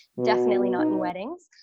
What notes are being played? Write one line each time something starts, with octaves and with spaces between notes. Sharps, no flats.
B2
D#4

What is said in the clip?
definitely not in weddings.